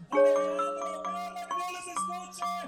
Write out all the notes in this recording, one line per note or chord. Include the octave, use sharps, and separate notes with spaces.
D4 G#4 C#5 C#6
D6
E6
D6
D6
C#6
D6
D6